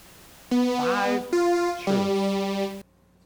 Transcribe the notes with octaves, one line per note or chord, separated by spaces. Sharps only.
B3
F4
G3